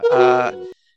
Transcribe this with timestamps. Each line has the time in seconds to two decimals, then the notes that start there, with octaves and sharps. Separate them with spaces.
0.03 A#4
0.10 B4
0.17 F#4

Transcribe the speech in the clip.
Uh Yeah.